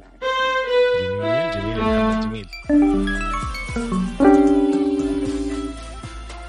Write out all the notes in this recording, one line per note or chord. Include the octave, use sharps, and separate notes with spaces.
C5
B4
E4
A3
D7
D4
G4
G3
G#6
E6
C#6
C#7
A#3
F#3
C#4 D4 G4